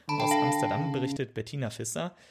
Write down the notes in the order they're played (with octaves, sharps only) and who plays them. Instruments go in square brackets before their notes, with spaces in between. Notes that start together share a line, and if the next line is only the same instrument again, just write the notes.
[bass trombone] D3 [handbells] A5 B5
[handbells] G5 A5
F5 G5
[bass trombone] C#3